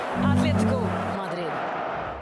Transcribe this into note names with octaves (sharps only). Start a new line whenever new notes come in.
G1 F#2 G3 B3
F#3 A3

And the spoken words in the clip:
Atletico Madrid.